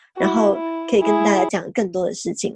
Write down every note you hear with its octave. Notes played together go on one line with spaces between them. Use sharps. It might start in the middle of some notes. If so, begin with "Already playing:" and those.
E4 F#4
E4
E4 G#4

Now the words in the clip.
然后可以跟大家讲更多的事情。